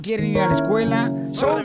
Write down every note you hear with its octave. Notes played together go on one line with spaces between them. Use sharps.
D#3 A#3
A#4 C#5
C#4 E4
C#3 F#3 A#3
G#4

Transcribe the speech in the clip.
quieren ir a la escuela, Son